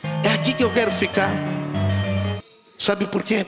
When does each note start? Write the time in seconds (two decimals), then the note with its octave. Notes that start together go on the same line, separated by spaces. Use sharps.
0.04 D#3 C5
0.24 D5
0.33 F#3
0.42 D#5
0.61 F#2 D#5
0.76 E5
0.90 F#2 D#5
1.03 D#5
1.14 D3 D5
1.24 D#5
1.46 F#3
1.74 G2 E5
1.89 D#5
2.03 G2 D5
2.17 D#5
2.25 G#4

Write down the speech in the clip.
É aqui que eu quero ficar. Sabe por quê?